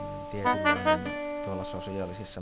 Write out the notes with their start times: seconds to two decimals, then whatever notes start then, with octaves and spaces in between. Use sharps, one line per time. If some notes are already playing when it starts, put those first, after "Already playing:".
Already playing: D4
0.45 B3 D#4
0.65 D4
0.69 A#3
0.75 B3
0.86 D#4
1.05 D4